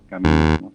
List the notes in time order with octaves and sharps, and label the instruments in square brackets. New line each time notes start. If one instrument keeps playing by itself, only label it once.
[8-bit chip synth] D#2